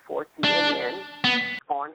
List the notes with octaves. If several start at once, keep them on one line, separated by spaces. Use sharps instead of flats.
D4
B3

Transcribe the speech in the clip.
for CNN on